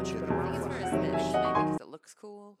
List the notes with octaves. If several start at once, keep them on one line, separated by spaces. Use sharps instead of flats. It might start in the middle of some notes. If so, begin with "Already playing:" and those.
Already playing: E2 C3 F#3 D#5
E1 E2 C3
F#5
E2 C3 D#3 F#3 C#5 E5
E5 G#5
D#5 F#5
C#6
D#3 F#3 G#5 C6